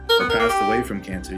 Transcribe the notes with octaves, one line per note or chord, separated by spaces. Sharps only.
A#4
B3
A#4
A#3
G4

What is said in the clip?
or passed away from cancer.